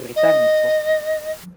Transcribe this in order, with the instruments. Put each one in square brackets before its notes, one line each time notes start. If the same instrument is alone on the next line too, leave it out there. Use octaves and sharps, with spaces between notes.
[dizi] D#5